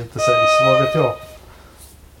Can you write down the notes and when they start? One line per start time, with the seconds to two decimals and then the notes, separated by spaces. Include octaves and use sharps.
0.20 D#5